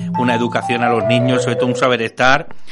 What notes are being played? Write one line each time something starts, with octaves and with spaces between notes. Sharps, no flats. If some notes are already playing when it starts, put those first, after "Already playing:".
Already playing: A2 F3
A5
G5
F#5
B2 E5
D5
B4
C5
B4